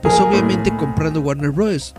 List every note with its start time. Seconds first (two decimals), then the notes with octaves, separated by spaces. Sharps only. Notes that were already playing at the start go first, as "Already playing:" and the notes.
0.05 F3 G#4 A#4
0.33 A2